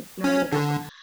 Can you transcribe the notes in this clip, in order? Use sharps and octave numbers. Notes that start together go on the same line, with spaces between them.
C#4
D3